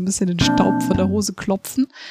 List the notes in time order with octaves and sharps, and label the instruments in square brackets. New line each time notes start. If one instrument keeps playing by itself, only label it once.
[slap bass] B2 F3 F#3 [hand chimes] A#3 C4 G6 [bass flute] D4
[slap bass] F#2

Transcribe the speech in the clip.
ein bisschen den Staub von der Hose klopfen.